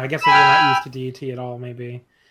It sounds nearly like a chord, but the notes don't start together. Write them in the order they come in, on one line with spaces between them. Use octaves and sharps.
E6 B5 G#5 G5 F6